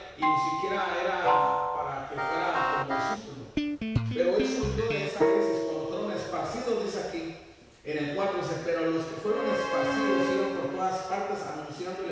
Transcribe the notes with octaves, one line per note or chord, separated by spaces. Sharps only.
G5 C6 C7
B4 D5 F#5 A5 A#5 C6
G4 A#4 D#5 F5
C4 F#4 C5 A#5
E4 G4 D#5 F5
D4
A3
A2
B3
C4
C2
A2
D3
E4 A#4 C#5
C#4 C5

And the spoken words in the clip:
Y ni siquiera era para que fuera como discípulo. Pero él surgió de esa crisis cuando fueron esparcidos, dice aquí, en el 4 dice, pero los que fueron esparcidos iban por todas partes anunciando el